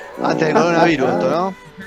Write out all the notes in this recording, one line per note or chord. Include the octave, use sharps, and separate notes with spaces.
B1
D#2
F2